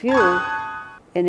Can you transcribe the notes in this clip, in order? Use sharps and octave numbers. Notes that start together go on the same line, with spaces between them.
A5 C#6 D#6 F#6 G#6